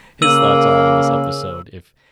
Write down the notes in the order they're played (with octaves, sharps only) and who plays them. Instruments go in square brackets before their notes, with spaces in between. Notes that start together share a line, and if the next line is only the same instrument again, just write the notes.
[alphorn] C#3 [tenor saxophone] A#3 [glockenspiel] E6 D#7 F#7